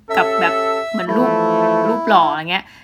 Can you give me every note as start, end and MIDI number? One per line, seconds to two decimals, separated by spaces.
0.10 0.81 61
0.10 0.81 67
0.10 0.81 69
0.10 1.04 76
0.10 1.04 88
1.08 1.92 52
1.08 1.92 53
1.08 1.92 57
1.08 2.33 64